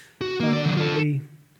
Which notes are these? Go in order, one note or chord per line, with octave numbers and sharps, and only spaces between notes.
F#4
A#3
D3 D5
D#3 F#3
F4 A4